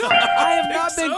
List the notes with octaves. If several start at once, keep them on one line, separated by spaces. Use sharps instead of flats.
F5 G5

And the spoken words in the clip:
No, I have not been so.